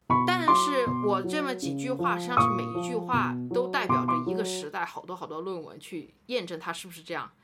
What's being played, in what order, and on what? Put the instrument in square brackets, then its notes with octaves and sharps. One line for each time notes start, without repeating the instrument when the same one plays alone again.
[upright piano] B2 B5 C#6
F#3 C6 D6
B2
F#3
C#3
F3
A#2 C#6 D#6
F3
B2
F#3
B2 C6 D6
C6 D6
F#3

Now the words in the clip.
但是我这么几句话，实际上是每一句话都代表着一个时代，好多好多论文去验证它是不是这样。